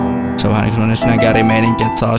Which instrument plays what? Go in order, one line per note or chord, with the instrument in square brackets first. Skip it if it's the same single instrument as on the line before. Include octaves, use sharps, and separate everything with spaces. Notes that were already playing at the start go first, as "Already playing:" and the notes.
Already playing: [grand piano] F1 E2 B2 G3 G5
E2 C3 E3 E5
E5
G5
B5
B5
A5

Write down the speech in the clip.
se on vähän niin semmoinen snägärimeininki, että saa